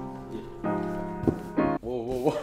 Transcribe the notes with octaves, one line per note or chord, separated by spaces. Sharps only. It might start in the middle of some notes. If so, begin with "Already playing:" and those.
Already playing: C#2 C3 G3 C4 G4
G#2 F3 G#3 D#4 G4
D#3 G#3 C#4 F4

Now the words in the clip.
Hier. Wow, wow,